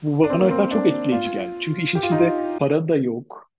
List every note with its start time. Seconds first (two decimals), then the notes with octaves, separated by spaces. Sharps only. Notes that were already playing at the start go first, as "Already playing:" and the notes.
0.24 D4
0.30 C4
0.39 A#3
0.51 C4
0.60 A#3
0.71 D4
1.12 F4
1.95 G4
2.03 F4
2.12 D#4
2.19 F4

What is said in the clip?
Bu bana mesela çok etkileyici geldi. Çünkü işin içinde para da yok.